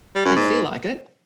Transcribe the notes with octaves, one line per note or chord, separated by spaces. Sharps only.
G3
F#2
G#2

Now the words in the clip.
They yeah. feel like it